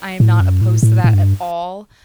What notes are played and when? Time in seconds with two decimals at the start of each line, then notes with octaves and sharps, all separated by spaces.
0.20 A2
0.40 F#2
0.61 A2
0.83 A2
1.04 A2
1.14 G2